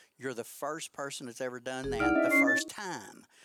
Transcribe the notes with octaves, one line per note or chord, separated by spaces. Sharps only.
F1 G#4
C2 D#4 E4 D5 F#5 F6 D7
C#4 D#5 E5
C#6 C7
A6